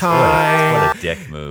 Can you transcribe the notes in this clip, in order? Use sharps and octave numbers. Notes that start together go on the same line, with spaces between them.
F4 A4 C5 F5
G4 A#4 E5 A5
G4 A#4 E5 A5